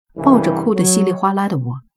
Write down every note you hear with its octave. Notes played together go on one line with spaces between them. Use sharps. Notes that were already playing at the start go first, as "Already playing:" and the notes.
C2 G2 C#3 E3
F#3 C#5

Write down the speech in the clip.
抱着哭得稀里哗啦的我